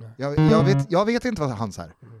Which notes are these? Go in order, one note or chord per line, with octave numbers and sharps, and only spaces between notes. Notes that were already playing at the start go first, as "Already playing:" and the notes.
D#3
A3
C#3